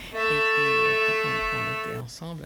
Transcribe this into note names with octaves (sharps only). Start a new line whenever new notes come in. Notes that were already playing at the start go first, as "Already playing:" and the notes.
A3 E5